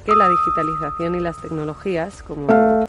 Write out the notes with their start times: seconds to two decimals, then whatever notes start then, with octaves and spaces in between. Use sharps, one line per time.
0.09 D#6 E6
2.49 A3 F5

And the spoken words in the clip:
que la digitalización y las tecnologías, como,